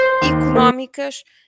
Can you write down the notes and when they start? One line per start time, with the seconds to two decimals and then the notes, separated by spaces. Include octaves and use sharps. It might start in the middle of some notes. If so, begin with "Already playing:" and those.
Already playing: C5
0.22 D#2
0.55 A#3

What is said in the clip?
económicas